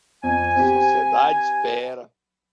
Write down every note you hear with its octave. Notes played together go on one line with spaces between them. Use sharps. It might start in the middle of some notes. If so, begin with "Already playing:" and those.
F2 G#5
C4 G4